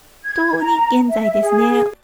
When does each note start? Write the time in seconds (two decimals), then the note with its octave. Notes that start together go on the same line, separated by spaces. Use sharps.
0.24 G#6
0.59 A#5
1.09 E5
1.41 G#4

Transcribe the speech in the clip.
当に現在ですね